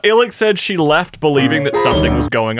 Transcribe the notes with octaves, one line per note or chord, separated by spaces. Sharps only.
A#2 C#3
C#5
F4 G#4 C5 A#5 B5
D1 A2 D#3 G3 C#5 G7
D2 G2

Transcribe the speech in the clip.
Illick said she left believing that something was going